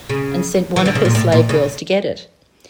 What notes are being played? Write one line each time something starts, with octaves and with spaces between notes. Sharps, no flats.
C#3
E3
D3
C#3
A#2
A2
A#2
C#3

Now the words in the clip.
and sent one of her slave girls to get it.